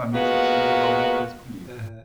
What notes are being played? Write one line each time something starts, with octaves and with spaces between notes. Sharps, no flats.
G#3 A#3 B3 F4 F#4 A#4